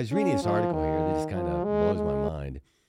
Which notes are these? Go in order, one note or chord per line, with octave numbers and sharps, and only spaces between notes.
C#4
F3
D#3
F3
G#3
G#3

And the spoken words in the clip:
was reading this article here that just kind of blows my mind